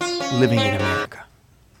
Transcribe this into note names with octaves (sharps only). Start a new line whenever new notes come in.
F4
C#4
C4
G#2